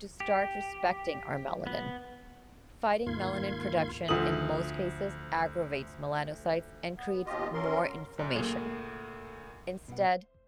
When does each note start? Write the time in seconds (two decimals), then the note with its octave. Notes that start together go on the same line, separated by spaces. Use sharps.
0.20 G4
1.67 B3
3.07 D#2 G#2 A#3 F4 C6 G#6
4.08 D2 F3 A3 D#6 F#7
6.98 B3
7.26 D#2 B2 F4 G4 D#5
7.54 F#3 C#4 A#4 C6
8.18 B1 F#2
8.35 D2 A#2 A3 A#3 G#4
9.88 B2 F#5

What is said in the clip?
to start respecting our melanin. Fighting melanin production in most cases aggravates melanocytes and creates more inflammation. Instead,